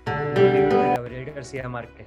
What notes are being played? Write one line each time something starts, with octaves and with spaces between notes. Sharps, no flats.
D3
G3
B3